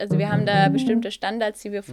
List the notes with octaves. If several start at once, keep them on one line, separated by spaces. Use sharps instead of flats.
D#3 F#3
C#3 F3
D#3 F#3
C#4
C4
A#3